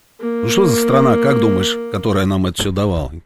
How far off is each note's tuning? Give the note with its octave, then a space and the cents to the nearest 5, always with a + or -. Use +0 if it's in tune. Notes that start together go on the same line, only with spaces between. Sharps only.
A#3 +0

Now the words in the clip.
ну что за страна, как думаешь, которая нам это все давала?